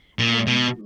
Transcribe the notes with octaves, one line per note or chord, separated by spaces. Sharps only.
A#2
B2